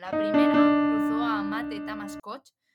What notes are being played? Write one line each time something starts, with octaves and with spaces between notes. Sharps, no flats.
D#4
D4
D4